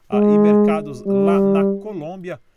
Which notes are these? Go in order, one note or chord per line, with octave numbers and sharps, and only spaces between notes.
G#3
G3